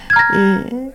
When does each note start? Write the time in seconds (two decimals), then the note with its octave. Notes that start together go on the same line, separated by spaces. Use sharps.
0.10 G#6
0.13 F6
0.16 A#5
0.19 A#6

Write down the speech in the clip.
Et...